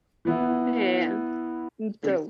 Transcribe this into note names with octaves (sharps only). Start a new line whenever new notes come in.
E3 B3 E4